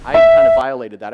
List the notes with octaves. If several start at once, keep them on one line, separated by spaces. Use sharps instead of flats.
E5